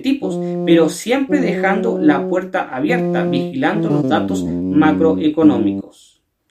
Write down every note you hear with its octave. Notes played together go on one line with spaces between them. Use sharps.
F#3
F3
F#3
F3
F#3
F3
E3
D3
C3
G#2
G2
F#2
F2
E2
F2
F#2
G#2
G2